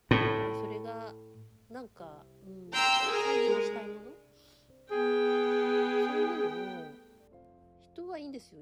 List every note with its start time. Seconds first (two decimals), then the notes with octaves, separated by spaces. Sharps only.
0.11 A2
2.73 G5 A#5 C6 E6 G6
3.06 G#4 A#4
3.51 G#3
4.91 B3 G#4 G5